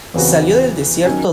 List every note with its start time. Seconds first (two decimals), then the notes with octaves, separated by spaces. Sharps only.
0.14 E2 C#3 E3 C4 F#4
1.05 D#3 F#3 C#4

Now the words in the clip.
salió del desierto